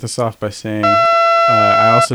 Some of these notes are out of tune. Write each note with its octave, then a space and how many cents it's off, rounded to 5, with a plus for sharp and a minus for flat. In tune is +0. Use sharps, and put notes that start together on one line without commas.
E5 +35